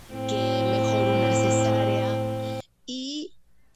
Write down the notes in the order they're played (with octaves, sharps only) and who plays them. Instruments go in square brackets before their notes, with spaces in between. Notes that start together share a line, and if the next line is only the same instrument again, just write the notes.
[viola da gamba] A2 C4